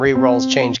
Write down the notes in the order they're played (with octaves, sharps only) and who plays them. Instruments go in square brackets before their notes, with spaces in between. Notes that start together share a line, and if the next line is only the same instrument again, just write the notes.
[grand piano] C4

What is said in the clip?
re-rolls change